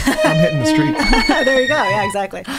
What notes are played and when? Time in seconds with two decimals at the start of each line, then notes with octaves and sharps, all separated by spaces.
0.14 D#5
0.60 D#4
0.98 C#7
1.34 A#6
1.81 B5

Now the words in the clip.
I'm hitting the streets. there you go. Yeah, exactly.